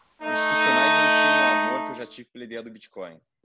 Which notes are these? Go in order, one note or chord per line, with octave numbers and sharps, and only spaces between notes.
A3 D#4